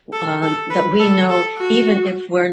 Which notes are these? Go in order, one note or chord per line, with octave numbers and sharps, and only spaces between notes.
A4
A4
B4
A4
A4
F#4